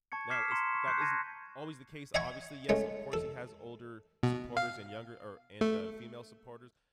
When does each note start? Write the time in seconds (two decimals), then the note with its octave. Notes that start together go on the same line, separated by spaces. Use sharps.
0.12 A5 C#6 G#6 C#7
0.30 D6 F6 G#6 B6 C7 E7
0.51 A#5 C6 C#7 E7
0.74 C#6
0.88 C6 C#6 F#6 G6 C7 C#7
1.01 A5 G#6 A#6 D#7
2.14 D#5 E5 F#5 G#5 B5 C#6
2.69 G#3 A3 C#4
3.13 A4
4.23 B2
4.57 F5
5.61 A3